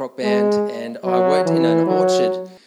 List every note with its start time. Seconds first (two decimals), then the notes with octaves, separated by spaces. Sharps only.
0.23 G#3
1.05 F#3
1.45 E3
1.87 F#3